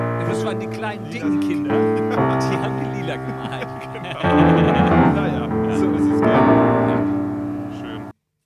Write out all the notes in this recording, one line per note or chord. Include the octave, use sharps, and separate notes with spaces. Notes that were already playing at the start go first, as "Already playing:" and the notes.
Already playing: A#1 A#2
A2
G2
A2
C2 C3
F2 F3
D3
E2 E3
D2 D3
E2 E3
F2 F3
E2 E3
C3
D2 D3
A2
G2
G2
A2
A#1 A#2
C2 C3
A#1 A#2
G2